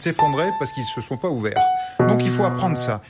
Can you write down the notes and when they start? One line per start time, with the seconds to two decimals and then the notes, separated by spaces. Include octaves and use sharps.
0.19 A5
1.56 F#5
1.99 B2